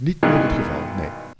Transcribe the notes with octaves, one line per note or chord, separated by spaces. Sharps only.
G2 B2 D#3 E3 F#3 G#3